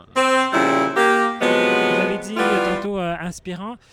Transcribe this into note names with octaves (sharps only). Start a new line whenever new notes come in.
C4
A#2 C#3 F3 G3 C#4 E4
A#3 G4
C3 F3 F#3 G#3 B3
E3 G3 B3 F4